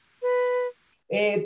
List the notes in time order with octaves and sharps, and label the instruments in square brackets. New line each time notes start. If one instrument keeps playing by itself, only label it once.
[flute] B4